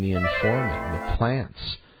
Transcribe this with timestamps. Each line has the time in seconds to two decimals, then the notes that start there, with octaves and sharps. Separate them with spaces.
0.15 E5
0.24 D5
0.32 C5
0.41 B4
0.50 F2 E3 A3 C4 E4 A4
0.60 B4
0.71 C5
0.80 D5
0.91 E5
1.01 F5